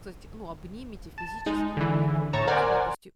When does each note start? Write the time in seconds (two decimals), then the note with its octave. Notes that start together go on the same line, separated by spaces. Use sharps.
1.18 A5
1.46 G#3 D#4
1.77 D3 E3
2.33 A2 C#5 A#5 A6 E7
2.47 A#4 C5 D5 F#5 G#5